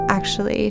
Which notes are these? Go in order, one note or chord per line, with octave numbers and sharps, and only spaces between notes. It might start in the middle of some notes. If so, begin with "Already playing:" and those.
Already playing: A2 E3 G4 G5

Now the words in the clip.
actually,